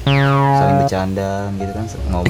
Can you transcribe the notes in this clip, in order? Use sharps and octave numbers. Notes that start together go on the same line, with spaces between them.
C#3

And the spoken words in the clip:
saling bercanda gitu kan ngobrol.